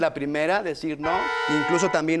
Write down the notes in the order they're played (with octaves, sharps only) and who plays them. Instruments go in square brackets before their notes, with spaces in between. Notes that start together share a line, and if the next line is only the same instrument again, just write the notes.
[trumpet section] A4 A#4 F#5 B5